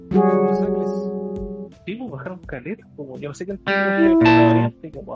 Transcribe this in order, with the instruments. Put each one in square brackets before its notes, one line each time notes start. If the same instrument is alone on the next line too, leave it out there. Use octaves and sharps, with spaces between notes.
[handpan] F#3 G3 F#4 G#4
[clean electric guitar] G3
[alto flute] E4
[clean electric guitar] A#2 A5